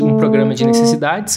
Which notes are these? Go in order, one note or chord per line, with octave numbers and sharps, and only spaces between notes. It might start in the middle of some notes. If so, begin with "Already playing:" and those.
Already playing: A3
A#3